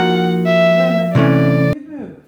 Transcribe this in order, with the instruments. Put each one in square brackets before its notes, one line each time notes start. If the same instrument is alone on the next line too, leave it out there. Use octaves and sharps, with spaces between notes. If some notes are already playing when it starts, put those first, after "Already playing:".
Already playing: [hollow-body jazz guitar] F3 A#3 D#4 F#4 A#4 [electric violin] F#5
[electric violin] E5
[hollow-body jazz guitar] C3 E3 A3 C#4 [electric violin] D5